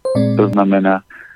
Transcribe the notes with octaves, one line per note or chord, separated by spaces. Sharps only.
C5
A#2 G#3 C4 D5